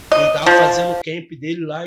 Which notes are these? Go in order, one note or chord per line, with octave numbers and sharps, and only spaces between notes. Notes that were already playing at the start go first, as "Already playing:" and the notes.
D#5
F3